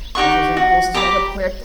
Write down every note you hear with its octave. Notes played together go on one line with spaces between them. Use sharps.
D#4 G4 F#5 C#6
F#4
G4 A#5 B5 D6